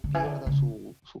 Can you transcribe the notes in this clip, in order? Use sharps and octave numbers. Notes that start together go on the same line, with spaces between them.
D3
E3
D3
C#3